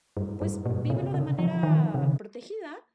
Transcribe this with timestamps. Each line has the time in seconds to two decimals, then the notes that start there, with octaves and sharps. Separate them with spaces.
0.17 G2
0.42 G2
0.66 A#2
0.90 C3
1.14 C#3
1.39 F3
1.63 D#3
1.94 C3
1.99 C#3